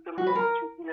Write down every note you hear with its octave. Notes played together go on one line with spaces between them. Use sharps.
F#4
B4
A#4